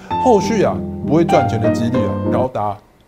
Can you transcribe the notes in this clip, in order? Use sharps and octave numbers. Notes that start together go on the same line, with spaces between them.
F2 A5
D#3 G3
F2
D#3 G3
G5
G2 F5
F3 A#3 D#4 D#5
G2 C5
F3 A#3 D#4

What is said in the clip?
后续啊不会赚钱的几率啊高达